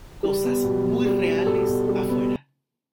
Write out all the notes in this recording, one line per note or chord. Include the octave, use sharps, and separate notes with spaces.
G3
B3
B2
B2
G3
B3
B2 A4
B2
G3
B3